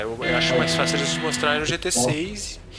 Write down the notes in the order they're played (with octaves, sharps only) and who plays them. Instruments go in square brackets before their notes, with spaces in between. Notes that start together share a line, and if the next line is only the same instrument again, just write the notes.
[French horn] E3 [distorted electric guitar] B3 F4